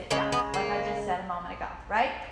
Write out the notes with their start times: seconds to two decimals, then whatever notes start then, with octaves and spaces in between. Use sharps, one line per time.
0.10 C#3 G#3 A#3 C#4
0.32 B3
0.54 A#3